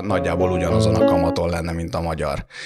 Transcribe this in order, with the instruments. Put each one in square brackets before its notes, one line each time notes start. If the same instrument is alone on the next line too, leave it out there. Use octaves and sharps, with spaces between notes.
[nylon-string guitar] C#3
F#3
A2
C#4